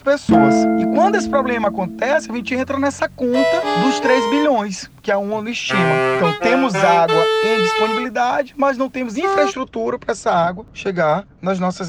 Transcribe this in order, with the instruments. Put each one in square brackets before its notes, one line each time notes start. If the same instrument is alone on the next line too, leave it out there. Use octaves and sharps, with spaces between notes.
[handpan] A3 E4 F5
[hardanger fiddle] B4 E5
D4 G#4
A#4 C6
[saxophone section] C3
G#4
F3
G3
A4
[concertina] G4